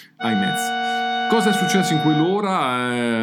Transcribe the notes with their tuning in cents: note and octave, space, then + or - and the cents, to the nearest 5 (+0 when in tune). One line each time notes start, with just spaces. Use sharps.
A#3 -15 F#5 +5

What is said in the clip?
ai Mets. Cosa è successo in quell'ora?